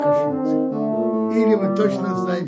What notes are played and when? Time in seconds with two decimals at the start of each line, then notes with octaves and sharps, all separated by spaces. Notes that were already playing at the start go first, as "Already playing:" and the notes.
Already playing: D4
0.16 D3
0.29 C4
0.44 D#3
0.70 D3 A3
0.91 A#2
1.12 A2
1.33 A2
1.54 A#2 G3
1.82 C3
1.95 F#3
2.09 A#2